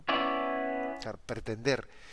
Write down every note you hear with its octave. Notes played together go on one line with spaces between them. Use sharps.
B3 C#4 E4 D5